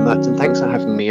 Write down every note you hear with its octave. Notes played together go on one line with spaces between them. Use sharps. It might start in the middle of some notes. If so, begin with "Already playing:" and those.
Already playing: D#3 C#4
F#3
F#3 C#4